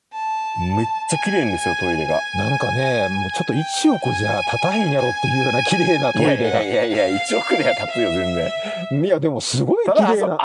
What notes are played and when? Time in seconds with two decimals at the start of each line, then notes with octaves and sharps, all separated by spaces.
0.13 A5
1.10 G#5
1.59 G#5
2.08 G#5
3.54 G5
4.02 G#5
4.99 G#5
6.45 F#5
6.93 F5
7.90 E5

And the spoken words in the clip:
めっちゃ綺麗んですよ、トイレが。なんかね、もうちょっと1億じゃ立たへんやろっていうような綺麗なトイレが。いやいやいや、1億では立つよ、全然。いや、でもすごい綺麗な。